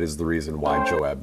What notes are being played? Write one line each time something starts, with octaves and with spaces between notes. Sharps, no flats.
A3 C#4 C5 G5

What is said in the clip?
is the reason why Joab